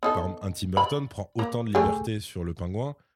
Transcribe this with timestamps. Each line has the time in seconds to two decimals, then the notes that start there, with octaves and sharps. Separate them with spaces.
0.03 B3 D#4 A4
0.77 D5 B5
1.39 A#3 A#5
1.75 A3 G4 G#4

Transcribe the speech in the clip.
Par exemple, un Tim Burton prend autant de liberté sur le pingouin